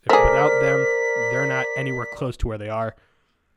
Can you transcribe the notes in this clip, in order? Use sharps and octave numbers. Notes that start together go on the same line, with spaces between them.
A3 G#4 A#4 C5 D5 B6